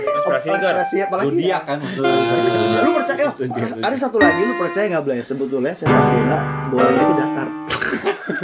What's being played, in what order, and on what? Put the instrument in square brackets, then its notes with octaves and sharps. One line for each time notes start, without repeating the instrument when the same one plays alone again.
[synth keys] D5
G5
[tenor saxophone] F4
[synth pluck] D4 [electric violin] F4 [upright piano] A#6
[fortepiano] D2 B2 D3 G3 G#3
A1 A#3 B3 D#5 E6
D#3 D4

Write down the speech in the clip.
konspirasi Gor. Zodiak kan. Ah. lu percaya? Oh, ada satu lagi lu percaya nggak belai sebetulnya sepak bola. Bolanya itu datar.